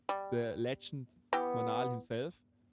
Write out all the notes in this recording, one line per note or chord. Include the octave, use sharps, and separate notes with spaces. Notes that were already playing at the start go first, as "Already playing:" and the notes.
G3
E3 B3 G4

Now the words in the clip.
der Legend Manal himself,